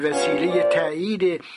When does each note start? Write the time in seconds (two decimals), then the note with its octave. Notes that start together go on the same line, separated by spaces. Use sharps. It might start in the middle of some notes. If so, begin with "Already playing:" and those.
0.11 G2 B3 C#4 F4 C#5
0.47 A#2 C5 D5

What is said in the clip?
وسیله تایید